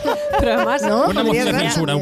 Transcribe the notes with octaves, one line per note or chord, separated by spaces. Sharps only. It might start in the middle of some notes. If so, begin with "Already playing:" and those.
Already playing: D5
C#5
D4
C#4
D4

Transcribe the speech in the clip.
Pero además, ¿No? Una moción de censura también.